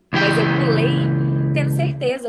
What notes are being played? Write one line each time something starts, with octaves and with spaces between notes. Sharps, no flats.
C#2 E3 G4 G5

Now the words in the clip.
Mas eu pulei tendo certeza.